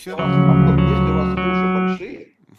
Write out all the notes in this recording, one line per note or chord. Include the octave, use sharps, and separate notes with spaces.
D2 C#3 F3 F#3
F#3
F#3